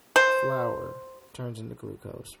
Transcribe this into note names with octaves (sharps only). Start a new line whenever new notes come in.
C5